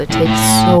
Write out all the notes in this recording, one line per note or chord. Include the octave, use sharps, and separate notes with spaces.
A2
A2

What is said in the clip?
it takes so